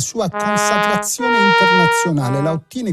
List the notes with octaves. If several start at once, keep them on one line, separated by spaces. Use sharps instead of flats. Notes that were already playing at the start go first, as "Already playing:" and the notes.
G#3
A#4
G3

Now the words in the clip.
sua consacrazione internazionale, la ottiene